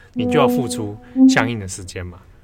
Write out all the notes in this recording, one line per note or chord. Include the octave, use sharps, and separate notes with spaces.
B3
C4